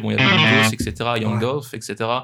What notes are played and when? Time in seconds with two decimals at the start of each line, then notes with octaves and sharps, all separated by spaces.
0.19 C3
0.25 G3
0.32 F#3
0.38 D#3
0.44 A2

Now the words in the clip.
Bon, il y avait Migos, etc., Young Dolph, etc.